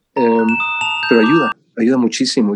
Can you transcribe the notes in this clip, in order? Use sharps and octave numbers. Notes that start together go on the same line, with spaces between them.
A#5
F#6
E7
D#6
A5 F7
G6
D6